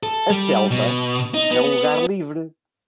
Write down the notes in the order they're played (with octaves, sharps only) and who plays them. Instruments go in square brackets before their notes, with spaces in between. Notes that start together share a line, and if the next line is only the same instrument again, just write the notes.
[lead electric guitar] A4
G3
B2
D#4
B3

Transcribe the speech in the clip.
a selva é um lugar livre,